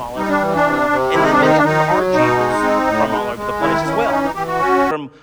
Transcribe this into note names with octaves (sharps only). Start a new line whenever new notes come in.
G3 D#4
D4
E3
D4
C3
C3
D#3 E4
D#4
D4
D#3 D#4
D4
D#3 D#4
F#3
B2 D#4
G#3
C4
A2
G#3
G#3
D#3 E4
C#4
E4
E3 D#4
D#4
E3 G4
F#4
C#4